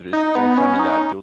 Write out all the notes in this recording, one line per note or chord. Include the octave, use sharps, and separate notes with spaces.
D#4
B3
C#4
D#4